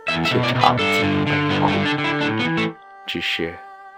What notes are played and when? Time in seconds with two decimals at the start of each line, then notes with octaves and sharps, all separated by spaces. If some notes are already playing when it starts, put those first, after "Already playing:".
0.08 E2 E5
0.25 E5
0.31 B2
0.43 D5
0.55 B2
0.61 B4
0.79 G2 A4
1.02 D3
1.27 D3
1.50 G2 B3
1.68 A3
1.73 D3
1.85 D4
1.98 D3
2.04 E4
2.21 A2 D4
2.39 B3
2.45 E3
2.57 A3